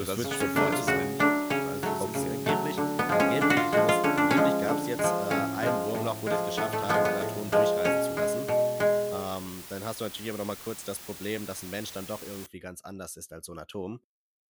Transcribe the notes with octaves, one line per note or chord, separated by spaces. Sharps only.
C#3
B3
C#4
F#3 A3 D4
F4
C#3 F#4
F#3 A3 D4
C#3 C#4
F#3 A3
C#3
F#3 A3
D3
B3
F3 G#3
C#4
D3 D4
F#4
F4
F3 G#3 F#4
F4
D3 C#4
D4
C#4
F3 G#3
D3
F3 G#3
A2 C#4
F3 G#3
A2
F3 G#3
A2 B3
A3
F3 G#3 B3
B3
A2
F3 G#3
B2 C#4
G#3
B2
G#3